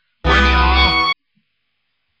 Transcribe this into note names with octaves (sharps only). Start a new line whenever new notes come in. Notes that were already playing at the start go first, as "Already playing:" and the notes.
C2 E3 B3 G4
C#6